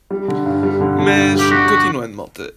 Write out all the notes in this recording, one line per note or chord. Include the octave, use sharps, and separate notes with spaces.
G3
D3
G2
G3
D3
D3
G2
G3
G4
D3 F#4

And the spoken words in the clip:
Mas, continuando, malta.